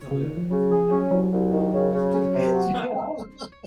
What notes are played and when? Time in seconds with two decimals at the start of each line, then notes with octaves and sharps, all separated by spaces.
0.11 C#3
0.24 D#3
0.37 F3
0.50 C#3 F#3
0.70 F3 G#4
0.91 F#3 C#4
1.11 C2 F#3
1.32 C2
1.52 D#3
1.73 C#3
1.93 C#3
2.13 C#4
2.34 C3
2.54 F#4